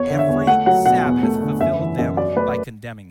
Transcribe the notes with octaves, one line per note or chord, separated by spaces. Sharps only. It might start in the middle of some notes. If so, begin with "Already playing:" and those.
Already playing: E2 C#5
D3
E5
E2
A3 F#5
F#3 F#5
B2 F#5
E2
A3
D3
F#2 E5
E3
F#2
F#3 D5
A3 B4